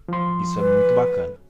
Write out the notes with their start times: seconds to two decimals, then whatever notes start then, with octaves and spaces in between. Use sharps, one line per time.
0.08 F3 C6
0.57 B4